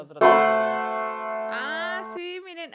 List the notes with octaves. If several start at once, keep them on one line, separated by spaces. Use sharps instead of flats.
A3 C5 F#5 C6